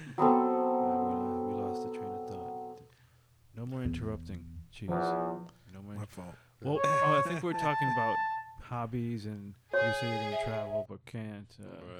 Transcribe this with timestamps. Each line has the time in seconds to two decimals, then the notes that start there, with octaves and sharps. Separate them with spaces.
0.18 F#3 B3 C4 A4
3.85 E2
4.89 E2 F3
6.77 C#5
7.52 A5
9.74 G#4 C#5
10.32 E5